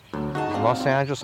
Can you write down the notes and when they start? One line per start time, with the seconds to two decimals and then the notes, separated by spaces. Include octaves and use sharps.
0.14 D2 F#3
0.35 D#4 F#4 G#4 A5
0.54 C4 D4 F5
0.80 C4 F4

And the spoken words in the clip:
it was in Los Angeles.